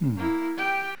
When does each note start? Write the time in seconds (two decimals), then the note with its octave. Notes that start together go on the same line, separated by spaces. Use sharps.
0.17 A#3 E4
0.57 G4 G5